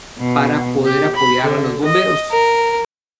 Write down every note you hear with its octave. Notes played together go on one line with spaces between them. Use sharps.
B2
G4
B5
D3
D#5
A#4